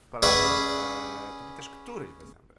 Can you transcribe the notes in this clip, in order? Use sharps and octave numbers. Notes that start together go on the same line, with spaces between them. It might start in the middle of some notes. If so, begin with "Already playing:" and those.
C#4 G#4 B4 D5 E5 F#5